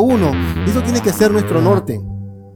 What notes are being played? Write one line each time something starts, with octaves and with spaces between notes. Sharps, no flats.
F#2
F2
F2
E2
E2
F#2
F2
E2
F2
G2
A2
G#2
G2
F#2
G2
G#2
B2
A#2
A2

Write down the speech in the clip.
uno, eso tiene que ser nuestro norte.